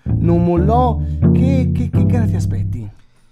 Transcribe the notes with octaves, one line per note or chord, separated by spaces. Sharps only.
D#1 A1
D#2 D3
F2 C#3 F3 A#3
A#1 G2 E3 G3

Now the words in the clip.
non mollò. Che, che, che gara ti aspetti?